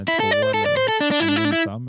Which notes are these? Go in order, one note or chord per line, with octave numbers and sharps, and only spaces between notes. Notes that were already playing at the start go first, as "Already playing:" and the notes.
E4
A4
D5
C5
A4
D5
C5
A4
D4
D4
E4
D4
E4
D4
E4